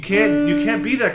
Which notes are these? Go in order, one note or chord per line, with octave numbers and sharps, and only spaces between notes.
D4